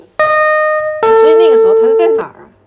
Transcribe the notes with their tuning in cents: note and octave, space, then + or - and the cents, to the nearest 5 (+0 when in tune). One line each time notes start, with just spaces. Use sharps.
D#5 -20
A4 +25